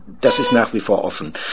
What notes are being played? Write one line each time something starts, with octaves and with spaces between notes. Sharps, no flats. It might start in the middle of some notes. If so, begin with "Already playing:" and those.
B4